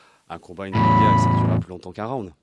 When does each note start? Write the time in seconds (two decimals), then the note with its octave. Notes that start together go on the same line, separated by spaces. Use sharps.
0.75 E2 A2 F#3 B5